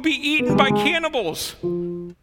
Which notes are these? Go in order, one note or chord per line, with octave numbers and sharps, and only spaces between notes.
B3
G3
G#3
G#3
F3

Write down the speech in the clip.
be eaten by cannibals.